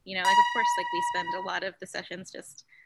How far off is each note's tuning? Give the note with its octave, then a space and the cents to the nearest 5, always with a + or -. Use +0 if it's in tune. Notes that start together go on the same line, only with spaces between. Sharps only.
B5 -45